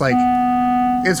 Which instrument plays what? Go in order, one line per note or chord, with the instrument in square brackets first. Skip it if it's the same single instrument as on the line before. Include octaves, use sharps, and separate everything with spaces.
[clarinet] B3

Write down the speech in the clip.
like, it's